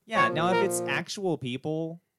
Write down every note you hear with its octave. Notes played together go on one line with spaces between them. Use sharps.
A#2 F3 C#5
A#4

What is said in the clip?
Yeah, now if it's actual people,